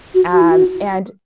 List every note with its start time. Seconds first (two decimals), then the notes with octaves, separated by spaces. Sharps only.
0.14 F#4
0.32 F#4
0.42 E4
0.51 F#4